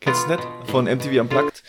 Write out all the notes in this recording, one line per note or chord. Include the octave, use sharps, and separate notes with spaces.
B3 F4
B2
B2
B2
D3 F4